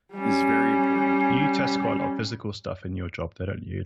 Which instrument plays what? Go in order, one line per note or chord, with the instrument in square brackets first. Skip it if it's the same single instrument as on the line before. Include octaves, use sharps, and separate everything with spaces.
[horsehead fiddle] G3 C#4